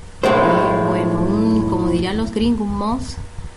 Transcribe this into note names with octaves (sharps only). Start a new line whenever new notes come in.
B1 A2 G#3 C5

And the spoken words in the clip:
Eh, bueno, un, como dirían los gringos,